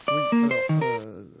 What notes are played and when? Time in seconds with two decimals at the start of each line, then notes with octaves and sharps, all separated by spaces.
0.08 D5
0.32 A#3
0.51 C5
0.69 D#3
0.81 A#4